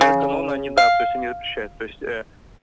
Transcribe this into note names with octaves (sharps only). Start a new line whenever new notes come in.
C#3
F5